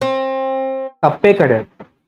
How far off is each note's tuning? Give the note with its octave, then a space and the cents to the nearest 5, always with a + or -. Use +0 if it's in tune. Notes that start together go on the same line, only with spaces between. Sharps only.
C4 +25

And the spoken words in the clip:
தப்பே கிடையாது.